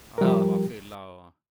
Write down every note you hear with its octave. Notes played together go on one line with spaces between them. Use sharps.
F3 G3 G4 A#4